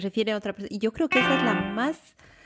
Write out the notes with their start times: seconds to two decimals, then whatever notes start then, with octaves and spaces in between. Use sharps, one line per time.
1.12 F#4
1.16 G4
1.21 F3
1.25 D4